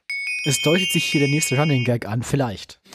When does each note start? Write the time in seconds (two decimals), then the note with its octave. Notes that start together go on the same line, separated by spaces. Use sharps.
0.10 C#7
0.27 D#7
0.44 G7
0.60 G7
0.78 F7
0.95 D#7
1.12 C#7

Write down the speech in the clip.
es deutet sich hier der nächste Running Gag an, vielleicht.